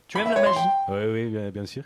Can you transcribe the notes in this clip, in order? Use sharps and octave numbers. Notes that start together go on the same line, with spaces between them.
B5
E5
C#5
C6
G5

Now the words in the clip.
Tu aimes la magie? Oui, oui, bien, bien sûr.